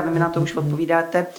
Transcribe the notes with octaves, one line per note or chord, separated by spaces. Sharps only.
D#3
D3
D3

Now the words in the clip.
vy mi na to už odpovídáte,